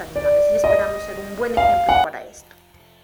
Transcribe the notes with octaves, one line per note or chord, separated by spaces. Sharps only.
D5
D#5
F5
F#5